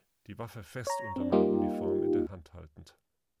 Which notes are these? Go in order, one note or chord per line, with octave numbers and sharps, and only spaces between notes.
C#5 A#5
C4 D4
G3 A#3 D#4 F4 G4